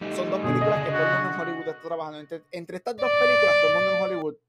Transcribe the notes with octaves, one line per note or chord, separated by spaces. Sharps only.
G3 A3 D#4
B2 D3 G#4
C#3 D4 D#5
F#4
D5